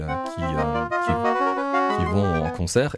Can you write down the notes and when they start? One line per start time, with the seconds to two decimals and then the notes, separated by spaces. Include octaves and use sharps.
0.08 C4 F#5
0.24 E4
0.41 C4 E5
0.58 A#3 D#5
0.74 F4 D5
0.91 F4 D#5
1.07 A#3 E5
1.24 F#4 D#5
1.34 B4
1.40 C#4
1.46 A#4
1.56 C#4 B4
1.73 F#4 F5
1.89 G#3 B5
2.06 G#3 C6
2.23 G4
2.34 G5
2.39 B3
2.45 G#5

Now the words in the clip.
euh, qui, euh, qui, qui vont en concert